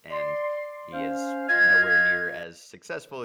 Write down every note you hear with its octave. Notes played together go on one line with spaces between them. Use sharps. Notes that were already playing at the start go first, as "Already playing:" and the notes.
D5 C6
C#4 C5 F5
F4 D#5 F5 G#6